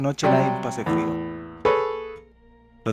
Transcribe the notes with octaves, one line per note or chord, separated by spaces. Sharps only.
C3 F#3 G3
E2 A2
G#4 A4 B4 C#5